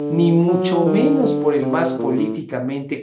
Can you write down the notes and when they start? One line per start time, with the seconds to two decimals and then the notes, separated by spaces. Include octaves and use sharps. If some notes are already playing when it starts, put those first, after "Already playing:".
Already playing: D3
0.48 F#3
0.86 D#3
1.23 D3
1.62 C3
1.99 A#2
2.17 A2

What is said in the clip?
ni mucho menos por el más políticamente